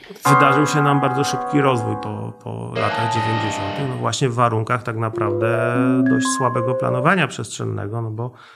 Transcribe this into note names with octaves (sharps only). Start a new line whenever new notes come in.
B3 C#4 C5
A#3 A#4 B4 C#5 E5
G#5 A5 D#6
G2 D#5
F4
B4
C#5
E5
C4
G#6
C6
C5
D5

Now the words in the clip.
Wydarzył się nam bardzo szybki rozwój po, po latach 90., no właśnie w warunkach tak naprawdę dość słabego planowania przestrzennego, no bo